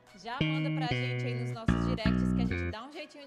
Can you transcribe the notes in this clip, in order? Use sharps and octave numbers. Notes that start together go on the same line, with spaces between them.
D#3
B2
A#1
B1
F2